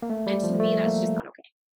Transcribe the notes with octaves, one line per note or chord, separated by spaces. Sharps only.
A#3
A3
G3
F3
A3
A#3